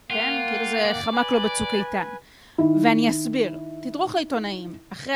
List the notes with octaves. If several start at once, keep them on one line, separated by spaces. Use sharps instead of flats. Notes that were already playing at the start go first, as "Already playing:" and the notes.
A#3 F4 F#5 G5
D5
B4 G#5
D#3 E4